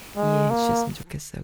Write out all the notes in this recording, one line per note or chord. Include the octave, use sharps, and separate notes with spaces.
G#3
A#3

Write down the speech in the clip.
이해해 주셨으면 좋겠어요.